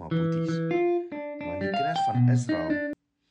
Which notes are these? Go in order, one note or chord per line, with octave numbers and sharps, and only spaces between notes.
E3
E3
F4
D4
D4
G3
F5
G5
B2
D#4
D4